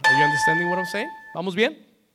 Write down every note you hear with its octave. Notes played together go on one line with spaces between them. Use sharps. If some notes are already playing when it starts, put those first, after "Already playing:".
A5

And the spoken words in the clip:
Are you understanding what I'm saying? ¿Vamos bien?